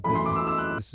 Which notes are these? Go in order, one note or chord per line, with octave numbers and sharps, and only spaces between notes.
F#2 E3 A3 B5
C6
D6
E6
E6
F#6